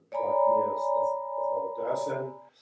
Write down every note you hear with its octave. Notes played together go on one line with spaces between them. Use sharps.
C#5 D5 G#5 A#5 B5